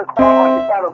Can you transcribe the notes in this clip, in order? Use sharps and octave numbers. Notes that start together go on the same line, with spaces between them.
C4 E5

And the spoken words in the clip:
estaba margitado